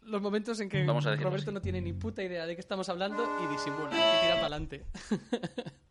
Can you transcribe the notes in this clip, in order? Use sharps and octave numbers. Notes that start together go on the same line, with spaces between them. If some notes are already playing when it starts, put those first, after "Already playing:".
D3
F#1
G#3 D4
E4 C#5 A5 B5 E6